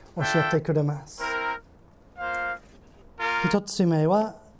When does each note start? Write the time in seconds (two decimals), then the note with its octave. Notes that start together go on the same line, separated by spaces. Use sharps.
0.18 D4 F4 A4 E5 G5
1.18 C4 E4 A#4
2.17 A#3 F4 C5 F5
3.16 A#3 F4 A#4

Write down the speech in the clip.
教えてくれます。1つ目は